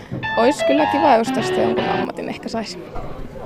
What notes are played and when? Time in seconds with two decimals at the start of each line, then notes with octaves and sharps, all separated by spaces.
0.24 A5
0.60 E5
0.79 G#5 A#5
1.27 C4
1.39 D3 F#4
1.78 G3 F#4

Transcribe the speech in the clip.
olisi kyllä kiva, jos tästä jonkun ammatin ehkä saisi.